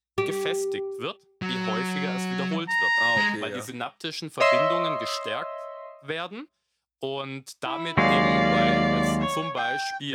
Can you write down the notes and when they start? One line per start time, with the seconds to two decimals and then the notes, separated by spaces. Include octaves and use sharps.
0.18 G4
1.42 F#3
2.68 A#5
3.17 G#3
4.40 C#5 D#5 E5 C6 E6
7.65 E4
7.98 D#2 F#3 G#3 D5 F5
9.21 C#5
9.56 G5